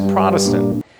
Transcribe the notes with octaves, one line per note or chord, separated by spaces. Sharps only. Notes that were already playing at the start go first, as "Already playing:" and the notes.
Already playing: G2
A#2 G3 A#3 D4